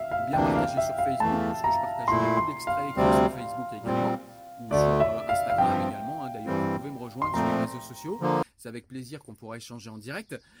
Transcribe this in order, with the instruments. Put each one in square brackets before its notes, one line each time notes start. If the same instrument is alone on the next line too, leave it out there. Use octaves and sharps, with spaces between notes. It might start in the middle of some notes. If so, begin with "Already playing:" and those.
Already playing: [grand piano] E5 F5
F5
[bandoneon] D2 C3 E3 A#3 D4 [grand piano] G5
[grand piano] F5
E5
F5
[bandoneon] E2 E3 A3 [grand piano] A5
[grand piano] A#5
[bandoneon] A#2 A3 E4 [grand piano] C6
[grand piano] C6
F5
[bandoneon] D2 C3 G3 C4
A#2 G3 C4
[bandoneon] D2 D3 A3 [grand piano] D5
[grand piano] E5
F5
F5
[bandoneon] G2 F3 C4 [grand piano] G5
[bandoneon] G2 E3 G3 C4
[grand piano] C6
[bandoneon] A#2 F3 A3 C4 [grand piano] A#5
[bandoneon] D3 F3 A#3